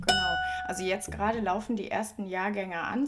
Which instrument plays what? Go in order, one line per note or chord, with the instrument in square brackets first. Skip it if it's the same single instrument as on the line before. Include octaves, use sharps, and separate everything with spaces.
[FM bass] D2 [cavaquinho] F#5
[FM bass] D#2
F1